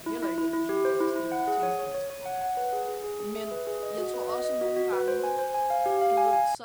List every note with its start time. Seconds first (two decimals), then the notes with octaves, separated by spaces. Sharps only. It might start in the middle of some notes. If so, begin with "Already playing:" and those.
0.06 E4
0.22 E4
0.38 E4
0.53 E4
0.69 G4
0.85 C5
1.00 E4
1.16 E4
1.32 F#5
1.47 G#4
1.63 C#5
1.79 C#5
1.94 C#5
2.10 C#5
2.26 F#5
2.42 F#5
2.57 B4
2.73 G#4
2.88 G#4
3.04 G#4
3.20 G#4
3.36 E5
3.51 B4
3.67 G#4
3.83 D#5
3.98 F#4
4.14 B4
4.29 D#5
4.45 D#5
4.61 F#4
4.76 F#4
4.92 B4
5.08 C5
5.24 G#5
5.39 C5
5.54 G#5
5.70 F5
5.86 G4
6.02 F5
6.17 G#5
6.33 G#5